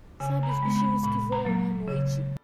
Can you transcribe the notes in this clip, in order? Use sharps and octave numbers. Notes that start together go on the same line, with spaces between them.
C#3 G#5
A#5
B5
G#3 B3
B5
A#2 B5
A#5
F#3 A#3
C#3